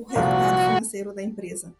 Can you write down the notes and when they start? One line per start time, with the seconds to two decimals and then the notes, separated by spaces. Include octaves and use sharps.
0.15 C2 A#2 F3 F#4